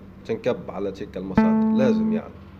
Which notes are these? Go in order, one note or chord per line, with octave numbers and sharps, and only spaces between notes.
A3